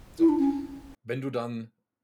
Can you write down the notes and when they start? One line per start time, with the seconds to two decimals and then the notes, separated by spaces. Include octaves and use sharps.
0.19 E4
0.29 D4
0.38 C#4